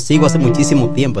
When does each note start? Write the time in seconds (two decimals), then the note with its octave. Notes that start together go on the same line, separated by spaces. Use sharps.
0.13 E3
0.42 D3